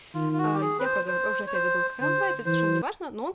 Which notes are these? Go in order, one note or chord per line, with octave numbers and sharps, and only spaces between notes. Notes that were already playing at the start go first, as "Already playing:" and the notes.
D#3 F4
F4
F#4
G4
G#4
B4
C5
C5
C#5
C5
D3 C5
E3 C5